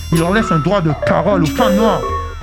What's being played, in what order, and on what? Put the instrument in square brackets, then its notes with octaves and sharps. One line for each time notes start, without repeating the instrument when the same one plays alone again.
[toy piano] F#4
E6
F#5
D5
C#4
C5
A#4
G4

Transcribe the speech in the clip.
Il leur laisse un droit de parole aux femmes noires.